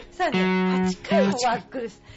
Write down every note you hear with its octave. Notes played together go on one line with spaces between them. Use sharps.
F#3
G3